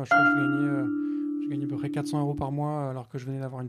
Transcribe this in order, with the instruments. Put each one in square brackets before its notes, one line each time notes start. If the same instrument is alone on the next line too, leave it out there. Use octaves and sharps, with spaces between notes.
[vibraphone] D4 E4 [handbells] F5 [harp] F6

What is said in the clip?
Euh, Je crois que je gagnais, euh, je gagnais à peu près 400 euros par mois alors que je venais d'avoir une